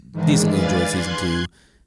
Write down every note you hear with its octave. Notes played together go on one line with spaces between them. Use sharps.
G#2 D#3 E3 G#3 D4
B4 D5 F5 G#5 A6
C6 F#6 G#6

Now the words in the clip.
decently enjoyed season two,